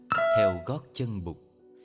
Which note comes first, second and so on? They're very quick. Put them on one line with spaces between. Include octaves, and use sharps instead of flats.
E6 F6 E5